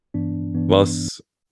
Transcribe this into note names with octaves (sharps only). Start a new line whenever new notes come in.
G2 E3 B3 D4
G2 E3 B3 D4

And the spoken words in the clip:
Was